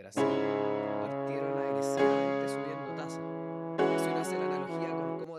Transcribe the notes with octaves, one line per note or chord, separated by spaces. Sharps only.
G#2 C#3 G#3 C#4 E4
C#3
G#3 C#4 G#4
E3
E3 G#3 C#4 F#4
F#3
E3